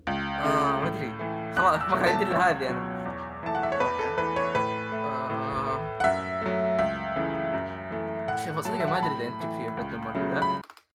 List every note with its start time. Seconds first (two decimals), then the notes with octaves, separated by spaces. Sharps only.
0.07 C#2
0.44 C#3 A3
0.82 A2
1.19 E3 A3
1.56 E2 F#6
1.81 E6
1.94 B2 F#3 A3
2.07 A5
2.31 C#2 C#5
2.69 B2 F#3
3.05 E2
3.43 E3 A3 A5
3.55 F#5
3.63 E5
3.72 C#5
3.80 E2 B4
3.99 A4
4.17 E3 A3 B4
4.36 C#5
4.55 A2 B4
4.92 A3
5.30 A2
5.67 A3
6.00 F#5
6.04 F#2 E5
6.42 F#3 A3
6.79 C#2 E5
7.16 C#3 E3 A3
7.53 F#2
7.91 E3 A3
8.28 A2 F#5
8.65 F#3 A3 A5
8.80 E5
8.88 F#5
8.95 A5
9.02 A2 B5
9.40 E3 A3
9.77 C#2
10.15 C#3 F#3 A3
10.42 B5